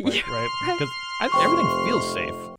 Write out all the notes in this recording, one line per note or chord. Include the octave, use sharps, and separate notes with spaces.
C6 F6
F1 C5 G5 C#6